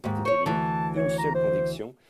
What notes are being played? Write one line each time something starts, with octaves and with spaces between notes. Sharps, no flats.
D#2 G#2
C5 C#5 C#6
D2 E3 A5
C#5
A#5
C5